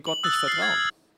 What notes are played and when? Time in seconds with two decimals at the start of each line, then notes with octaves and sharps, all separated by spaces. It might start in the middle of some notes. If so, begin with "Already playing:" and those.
0.07 F#7
0.23 D#6 E6 F#6 A6
0.46 F6 A6 C7
0.62 G#6